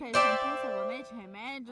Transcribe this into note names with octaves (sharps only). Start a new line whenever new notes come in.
C5 D5 E5 G5